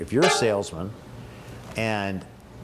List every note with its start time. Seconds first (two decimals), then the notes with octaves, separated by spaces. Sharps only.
0.22 G#4 A4 D5 F5 G5 G#5